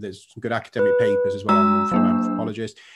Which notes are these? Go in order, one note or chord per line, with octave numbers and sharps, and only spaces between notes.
B4
G#3 F#4 A#5 E6
F#3 A#3 D4